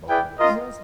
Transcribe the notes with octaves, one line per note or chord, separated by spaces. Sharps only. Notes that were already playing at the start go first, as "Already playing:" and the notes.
E4 G#4 B4 D5 G5
F4 A#4 D#5